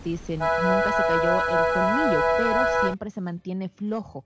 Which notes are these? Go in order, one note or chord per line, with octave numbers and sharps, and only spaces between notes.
B4 E5 G#5